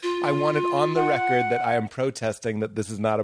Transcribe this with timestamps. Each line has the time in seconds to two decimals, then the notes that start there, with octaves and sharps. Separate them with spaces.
0.03 F4
0.96 F#5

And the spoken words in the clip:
I want it on the record that I am protesting that this is not a